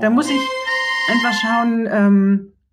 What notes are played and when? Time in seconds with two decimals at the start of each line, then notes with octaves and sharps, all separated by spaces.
0.24 C5 C6
0.67 A#5 C6
1.23 A5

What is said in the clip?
Da muss ich einfach schauen, ähm,